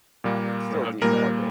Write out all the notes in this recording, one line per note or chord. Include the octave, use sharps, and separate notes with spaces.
A#2 G3 A#3
A#2 G3 A#3 A#4